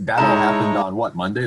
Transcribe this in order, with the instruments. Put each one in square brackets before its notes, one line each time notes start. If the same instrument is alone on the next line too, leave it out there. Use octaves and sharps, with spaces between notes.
[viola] G#3 C#5 [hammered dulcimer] D#4 E4 A4 [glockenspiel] A#5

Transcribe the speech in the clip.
That all happened on what Monday?